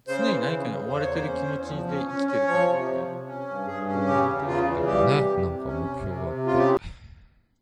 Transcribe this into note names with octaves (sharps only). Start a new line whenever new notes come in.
C#3 C5
E3
C#3
C#3
E2 C5
C#5
A#3
C5
C#4
E2
F3
C#4
C#4
C#4
F3 C#5
C3
F3
C3
C#4
G2
G2 G#4
C#4
C#3 G4
E2
C#3 F4
E3
G3 G4
C3
C3
C3
C#4
C3
C3
C3
C#3 F4
G4